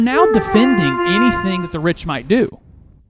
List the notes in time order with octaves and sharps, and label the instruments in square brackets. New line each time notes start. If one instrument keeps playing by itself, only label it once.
[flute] A4
G4
G4
F4
F4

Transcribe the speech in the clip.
now defending anything that the rich might do.